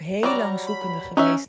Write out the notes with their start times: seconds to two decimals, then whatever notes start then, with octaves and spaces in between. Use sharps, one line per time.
0.23 F#3 G3 D5 A#5
0.67 B5
1.17 C#4 D#4 F#4 E5